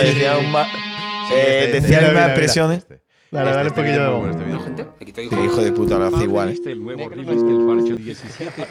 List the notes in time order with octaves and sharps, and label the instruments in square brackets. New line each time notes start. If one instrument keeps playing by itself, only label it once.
[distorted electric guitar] G#3
[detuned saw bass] D3
[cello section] F#4
F5
E2
D#3
[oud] B3 F4
[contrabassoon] A#2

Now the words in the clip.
sí, decía sí. un eh, este- decía este- las mismas mira, expresiones. Este, Dale, dale un este es muy voz. bueno, este bueno. aquí te digo. Sí, hijo de puta, lo hace igual. ¿Viste el nuevo release del parche 17?